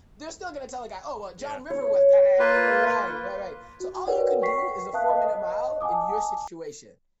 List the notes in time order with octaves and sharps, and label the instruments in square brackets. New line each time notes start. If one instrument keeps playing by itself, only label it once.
[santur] C#5
[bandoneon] A#3 F4 B4
[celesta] F#4
A#4 B4 C#5 D5 F#5 G5
G5 C#6 B6 C7
B4 E5 F5 A5 D#6 F#6
D#5
F#5 G#5 A5 D6 D#6